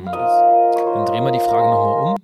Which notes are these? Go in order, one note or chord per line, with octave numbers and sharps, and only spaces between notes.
F5
F3 A#3 D#4 D#5
F3 A#3 D#4
C#5
F3 A#3 D#4 C5
F3 A#3 D#4
A#4
G#3 C#4 F4 C5
G#3 C#4 F4